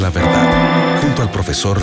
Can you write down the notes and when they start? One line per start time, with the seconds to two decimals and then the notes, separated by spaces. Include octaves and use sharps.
0.18 E3 B3 C4 D4 A6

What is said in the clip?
la Verdad, junto al profesor